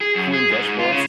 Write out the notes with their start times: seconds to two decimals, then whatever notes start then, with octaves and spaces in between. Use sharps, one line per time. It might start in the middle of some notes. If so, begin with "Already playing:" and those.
0.01 G#4
0.16 F#2
0.33 G#4
0.50 G#2
0.64 G#2
0.79 F4
0.92 C#3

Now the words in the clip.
coolen Dashboards.